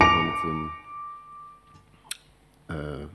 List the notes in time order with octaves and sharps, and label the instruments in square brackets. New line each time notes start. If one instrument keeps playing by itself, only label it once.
[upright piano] D6 A#6 C#7 D7 F7